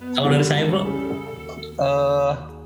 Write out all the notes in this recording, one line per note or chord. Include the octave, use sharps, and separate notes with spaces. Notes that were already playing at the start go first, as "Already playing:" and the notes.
Already playing: B3
D3 G3 D4 F#4
C#2 A4
C#3 G3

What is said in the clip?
kalau dari saya bro eh